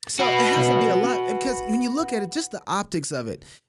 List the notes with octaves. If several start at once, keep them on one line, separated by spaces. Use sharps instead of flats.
F#4 B4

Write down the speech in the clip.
So it has to be a lot because when you look at it, just the optics of it,